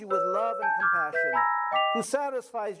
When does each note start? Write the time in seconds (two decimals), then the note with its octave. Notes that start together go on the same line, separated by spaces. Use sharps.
0.10 B4 C#5 E6
0.62 G#5 A5 G6
0.80 D6 F6 G6 G#6
1.13 B4 E5 G6 B6
1.33 G#5 A#5 B5 E6 G#6 A#6
1.71 D#5 G5 D6 B6 F7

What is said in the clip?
you with love and compassion, who satisfies